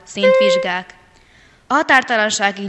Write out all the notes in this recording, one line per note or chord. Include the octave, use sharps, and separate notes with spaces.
C5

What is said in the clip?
szintvizsgák, a határtalanságig